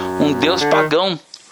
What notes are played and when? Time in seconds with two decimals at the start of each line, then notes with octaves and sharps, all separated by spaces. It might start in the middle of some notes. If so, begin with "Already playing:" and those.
Already playing: F#2
0.61 D3
0.73 D#3